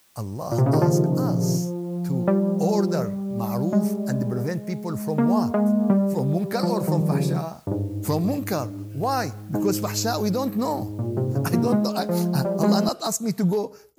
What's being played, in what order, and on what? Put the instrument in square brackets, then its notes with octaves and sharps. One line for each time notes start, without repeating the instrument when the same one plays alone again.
[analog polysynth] A#2
C3
C#3
D#3
F3
G3
G#3
A#3
G#3
G3
F3
D#3
C#3
G2
G#2
G#2
A#2
C3
C#3
A#3
G#3
F3
G3
G#3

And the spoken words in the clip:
Allah asked us to order ma'ruf and prevent people from what? From munkar or from fahsha? from munkar. Why? Because fahsha we don't know. I don't know. I, Allah not asked me to go